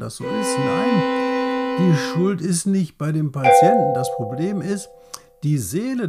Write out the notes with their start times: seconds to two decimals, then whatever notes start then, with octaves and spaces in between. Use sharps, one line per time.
0.23 C4 B4
3.44 B4 C5 F5 G5